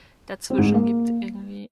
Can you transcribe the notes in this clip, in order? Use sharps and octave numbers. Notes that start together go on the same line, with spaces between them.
C4
G#2
G#3
A#3